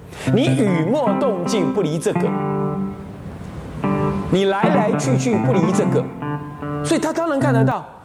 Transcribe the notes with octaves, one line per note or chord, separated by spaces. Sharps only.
C3
C3
D3
G3 C4
G3 C4
F3
D3 G3
D3 G3
F3 A3
D3 G3
D3
C3
A2
C3
D3 G3
F3 A3
D3 G3
C3 F3
D3
D3
C3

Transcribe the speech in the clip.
你雨墨动静不离这个，你来来去去不离这个，所以他当然看得到，